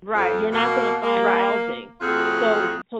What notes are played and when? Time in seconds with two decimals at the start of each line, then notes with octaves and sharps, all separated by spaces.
0.15 F2
0.52 B2 A#3
1.00 A#3
2.00 F2 A2 F4 F#4 G#4